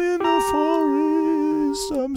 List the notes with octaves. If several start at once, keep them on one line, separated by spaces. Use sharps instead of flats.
G4 A#5